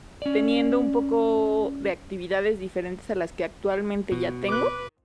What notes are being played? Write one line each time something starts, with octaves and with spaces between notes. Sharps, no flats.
C#4 D5
B2
B4 D6 F#6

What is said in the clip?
teniendo un poco de actividades diferentes a las que actualmente ya tengo,